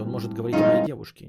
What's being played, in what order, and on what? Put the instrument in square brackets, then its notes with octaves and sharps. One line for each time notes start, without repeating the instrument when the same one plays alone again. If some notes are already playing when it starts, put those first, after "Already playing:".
Already playing: [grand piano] G2 E3 G#3 C4
[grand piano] G2 E3 G#3 C4 [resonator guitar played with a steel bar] D#4 F4